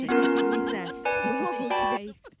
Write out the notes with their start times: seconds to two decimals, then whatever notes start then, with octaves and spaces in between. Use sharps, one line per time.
0.09 B3 C#4 F4 A#4
1.05 B4 D5 G#5
1.70 F#4 D5 G5 A5 B5